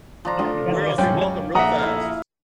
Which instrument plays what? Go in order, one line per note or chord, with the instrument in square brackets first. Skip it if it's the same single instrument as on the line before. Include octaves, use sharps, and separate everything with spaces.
[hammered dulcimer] F3 D4 A#5
[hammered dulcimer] F3 [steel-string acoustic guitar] A3 D4
[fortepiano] F#2 C#4 G5 [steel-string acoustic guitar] G3 G#3
[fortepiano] A#1 E5 [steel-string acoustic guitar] D#4 A4 C#5 [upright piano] F#5 A#5 D#6
[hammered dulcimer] E4 F5